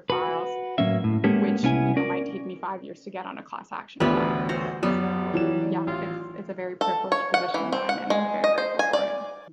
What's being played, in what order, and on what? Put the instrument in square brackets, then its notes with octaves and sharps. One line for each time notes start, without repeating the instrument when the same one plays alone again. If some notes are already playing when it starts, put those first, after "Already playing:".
[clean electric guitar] F#4 B4
A2 F#3 A#3 C#4 E5
A2
G#3 A#3 B3 C#4 G4 A4
C2 B3 C#4 E4 G#5
C#4 A#4 D5
[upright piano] A1 D2 [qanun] G3 B3 [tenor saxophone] B4
[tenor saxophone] F#4 [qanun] C5 A#5
[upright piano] F#2 [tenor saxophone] G3 [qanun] B3
[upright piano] E3 F#3 E7
[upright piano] A1 [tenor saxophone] F4
[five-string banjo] A4
C#5
F#5
E3
C4
F#5
G#3
D#5
C5
G#5
D5